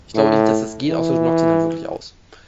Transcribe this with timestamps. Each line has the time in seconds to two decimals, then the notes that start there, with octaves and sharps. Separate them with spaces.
0.15 A2
0.89 E3